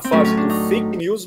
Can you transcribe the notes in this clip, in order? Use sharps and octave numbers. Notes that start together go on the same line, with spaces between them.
C4
A2 F#3 A3 C#4
C#4
D4
D#4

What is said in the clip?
fase do fake news,